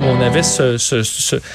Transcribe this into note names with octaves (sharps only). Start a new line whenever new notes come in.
E2 B2 G3 B3